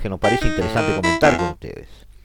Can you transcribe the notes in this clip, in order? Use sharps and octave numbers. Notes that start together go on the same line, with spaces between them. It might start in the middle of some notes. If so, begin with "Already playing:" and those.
G4
D#4
A2
D#3
E4
E2
F3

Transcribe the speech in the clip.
que nos parece interesante comentar con ustedes.